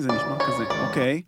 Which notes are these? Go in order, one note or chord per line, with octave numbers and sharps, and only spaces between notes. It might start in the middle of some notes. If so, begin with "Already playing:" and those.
D2 C#3 E3 D5
C#5
A1 G#2 D#3 G#3 C#4 D5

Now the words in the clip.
זה נשמע כזה. אוקיי.